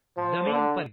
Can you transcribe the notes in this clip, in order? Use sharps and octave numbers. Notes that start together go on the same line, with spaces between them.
F3
D3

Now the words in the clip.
زمین پر